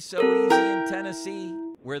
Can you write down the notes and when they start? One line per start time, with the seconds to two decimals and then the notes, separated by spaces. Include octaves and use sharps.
0.18 C4 A4 A#4
0.50 E4 A#4 G5